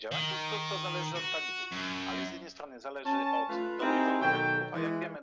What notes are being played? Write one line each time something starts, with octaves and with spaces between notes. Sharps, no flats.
D#3
F#4
F#2
C#4 A5
A3 F4 B4
C4 D#4 E4 G4 G#4 A#4
B2 D#3 F#3 A4 G5
E3 G#3